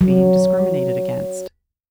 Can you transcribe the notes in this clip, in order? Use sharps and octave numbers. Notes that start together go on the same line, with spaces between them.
F#3